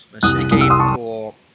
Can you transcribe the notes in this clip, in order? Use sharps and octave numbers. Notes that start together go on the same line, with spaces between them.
C2 D#6 F#6
C2 D#6
E6
C6 D#6
A5 C#6